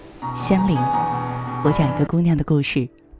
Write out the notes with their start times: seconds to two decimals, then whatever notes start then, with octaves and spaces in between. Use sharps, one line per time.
0.22 B2 A#5
0.40 E2
0.57 E2 A#5
0.75 B3 G#5
0.93 E2 A#5
1.11 B2
1.29 B2
1.47 B2
1.65 G2 B5
1.82 E3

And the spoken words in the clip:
《香菱》，我讲一个姑娘的故事，